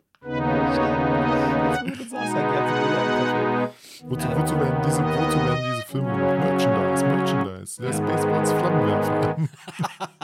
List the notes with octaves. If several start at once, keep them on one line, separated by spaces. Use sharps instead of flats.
D#2 C#3 B3 D#4 B4
C#5
D#5
F#5
B2 G#3 B3 D#4 G#5
F#5
D#2 D#3 B3
D#5
C#3 F#3 C#4
G#2 D#3 G#3 B3 B4
B4
G#4
B4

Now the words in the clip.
Stimmt. Jetzt, wo du das sagst, die ganzen Bilder im Kopf, ey. Wozu, Ähm. wozu, werden diese, wozu werden diese Filme gemacht? Merchandise, Merchandise. Der Ja. Spaceballs Flammenwerfer.